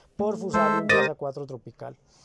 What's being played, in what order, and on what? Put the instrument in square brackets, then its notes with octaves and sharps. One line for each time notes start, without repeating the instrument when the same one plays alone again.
[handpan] A3
[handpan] G#3 E5 [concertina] A4 C5
[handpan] G4 A#4 C5 [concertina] D#5 D6 [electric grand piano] A6 A#6 D#7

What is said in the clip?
por Fusarium raza 4 tropical.